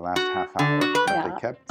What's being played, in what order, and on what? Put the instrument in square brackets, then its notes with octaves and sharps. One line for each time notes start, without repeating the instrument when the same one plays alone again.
[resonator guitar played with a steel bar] F#4
D3
F#4
B4
G5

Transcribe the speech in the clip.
last half hour, but yeah, they kept.